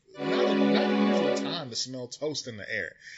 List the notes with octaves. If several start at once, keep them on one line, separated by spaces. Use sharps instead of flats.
G#3 C#4 F#4 B4 D5